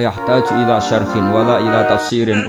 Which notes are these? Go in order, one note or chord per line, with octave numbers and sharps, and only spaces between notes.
C#4 F4 A#4
F4 A4 D5 F#5
G3 A#3 D4
G3 C4 F4
A3 C4 D#4 F#4 A#4
D#4 F#4 A#4 D#5 F#5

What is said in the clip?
yahtaju ila syarhin wala ila tafsirin